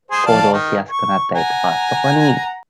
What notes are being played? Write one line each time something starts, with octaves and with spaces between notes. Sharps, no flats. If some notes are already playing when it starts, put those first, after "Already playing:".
G#4 C5
D5 F5 A5
D#3
C#6
F#5 G#5 A#5